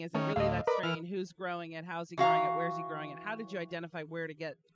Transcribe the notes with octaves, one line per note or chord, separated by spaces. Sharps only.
D#3 A3 C#4
D2 A2 D#5 F5
A#4 B4 D5 D#5 B5
E3 F6
E3 F#4 F5 A#5